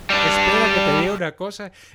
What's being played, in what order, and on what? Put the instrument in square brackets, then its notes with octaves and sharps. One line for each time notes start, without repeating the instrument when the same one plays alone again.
[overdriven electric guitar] G3 D4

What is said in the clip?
Espera que te diga una cosa.